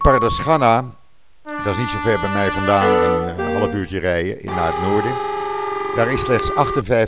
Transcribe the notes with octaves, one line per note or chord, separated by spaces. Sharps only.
C#6
D4
B3 A4
A#3 G4
G4 G#4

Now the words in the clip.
Pardas Ghana, dat is niet zo ver bij mij vandaan, een uh, half uurtje rijden naar het noorden. Daar is slechts 58%